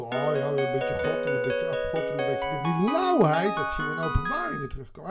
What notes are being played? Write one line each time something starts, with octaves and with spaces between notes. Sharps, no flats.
B3 G#4 B4 D#5
C#5
C#5 F#5
B4 D#5
B4
B3 G#4 C#5
B4
B4
C#5
B4 D#5
C#4 G#4 B4 D#5
C#5 F#5
F#5 B5
G#5 C#6
C#4 G#4 B5 D#6
D#5 G#5
D#6
C#6 F#6
B3 G#4 C#6 F#6
B5 D#6
D#6 G#6